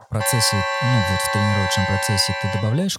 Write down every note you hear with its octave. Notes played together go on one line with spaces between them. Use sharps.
C#5 G5 A5 B5 C6